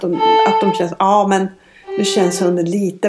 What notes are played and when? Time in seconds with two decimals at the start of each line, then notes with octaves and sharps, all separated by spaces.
0.16 A4
1.86 G4